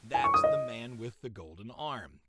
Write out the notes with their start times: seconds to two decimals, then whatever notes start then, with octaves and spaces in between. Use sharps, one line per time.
0.14 G#5
0.24 C#6
0.34 D#6
0.44 D#5